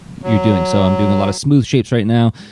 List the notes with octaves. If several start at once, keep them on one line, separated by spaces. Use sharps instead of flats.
F#3